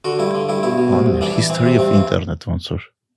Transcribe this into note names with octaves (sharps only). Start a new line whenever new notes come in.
D3 F#4
G2 E4
D3
G2 E4
B2 E4
B2
C2
C2
E3 D4
E3
E3 C4
C3
G2 C4
E3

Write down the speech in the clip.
բանն էր, History of Internet ոնց որ